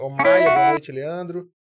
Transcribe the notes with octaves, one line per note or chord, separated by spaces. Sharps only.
C#4
E4 C#5
E5
F#4
E4 F#5